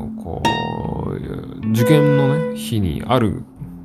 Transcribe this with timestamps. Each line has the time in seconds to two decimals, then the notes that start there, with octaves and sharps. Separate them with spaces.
0.45 A#5
1.78 B4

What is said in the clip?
こう、受験のね、日にある